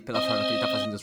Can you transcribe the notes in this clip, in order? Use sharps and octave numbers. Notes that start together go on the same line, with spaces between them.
C4 C5 D#5 G#5